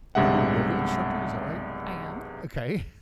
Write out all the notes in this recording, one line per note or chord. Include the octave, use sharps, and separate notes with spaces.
B1 G2 C3 G#3 E5 F#5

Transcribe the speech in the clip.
but you're a yoga instructor. Is that right? I am. Okay.